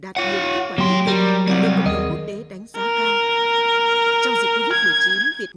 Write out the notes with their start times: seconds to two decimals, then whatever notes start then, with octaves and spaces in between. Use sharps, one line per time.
0.17 F4 C#5 F#5
0.78 F#3 A#3 G4 C6
1.07 F#3 G3 A#4 D5 A#5
1.48 G3 C4 D5 F#5
1.86 D#2 G#4 A#4 D#5
2.77 A#4
4.72 G#6